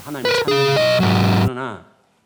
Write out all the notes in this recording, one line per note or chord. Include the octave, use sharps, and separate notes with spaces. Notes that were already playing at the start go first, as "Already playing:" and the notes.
A#4 B4
C#3 G#4
B1 D#5
G#2 F#3